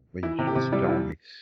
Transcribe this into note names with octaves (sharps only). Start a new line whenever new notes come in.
E3 E4
C3
G4
C3
G3 E4
F4
E3 E4